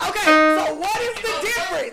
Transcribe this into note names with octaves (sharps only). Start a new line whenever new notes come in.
D#4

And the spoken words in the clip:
Okay, so what is the But difference?